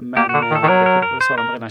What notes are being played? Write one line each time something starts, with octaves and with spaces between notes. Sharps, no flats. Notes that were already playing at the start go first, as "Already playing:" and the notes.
A#3 G4
D3 F#4
A#4
D#3
A4
D#3
F#3 A#4
A#4
A#4
C5
A#4